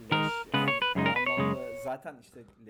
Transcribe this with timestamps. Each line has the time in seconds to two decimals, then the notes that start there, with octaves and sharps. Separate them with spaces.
0.12 D#3 G#3 D#4 A#4
0.54 C#3 G#3 B3 B4
0.68 C#5
0.82 B4
0.95 F#2 C#3 G#3 D#4
1.06 A#4
1.16 B4
1.26 C#5
1.37 F#2 C#3 G#3